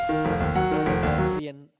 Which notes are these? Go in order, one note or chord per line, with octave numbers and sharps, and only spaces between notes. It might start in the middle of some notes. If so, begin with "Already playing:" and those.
Already playing: F5
D#3
F1
D#2
F#3 F#5
D#3
F1
D#2
F#3